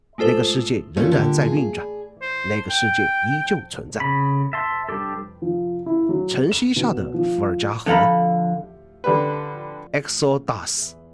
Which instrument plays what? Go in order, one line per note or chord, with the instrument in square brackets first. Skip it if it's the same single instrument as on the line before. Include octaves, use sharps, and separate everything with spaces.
[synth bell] G#3 A3 F4 A4 C5
[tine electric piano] G3 A#3 F4 [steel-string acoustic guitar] A3 C#4
[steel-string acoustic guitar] D3 G4
G#4
[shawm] C5
G5
[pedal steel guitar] C#3 B5
E5 A5 C6
G3 D4 G4 A4
[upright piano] F3
E4
F#3
E7
B2
F3
[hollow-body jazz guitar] D3 F3 A4 F5 A#5 B5
[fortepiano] D3 G3 B4